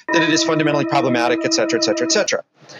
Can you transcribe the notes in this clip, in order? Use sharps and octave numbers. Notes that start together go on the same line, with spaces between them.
E4 D#5